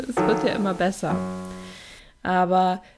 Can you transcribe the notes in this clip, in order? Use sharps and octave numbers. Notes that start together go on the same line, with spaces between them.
D#3 F3 F#3 F4 A4
F#2